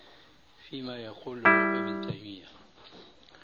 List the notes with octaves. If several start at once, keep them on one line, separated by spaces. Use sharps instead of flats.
G3 E4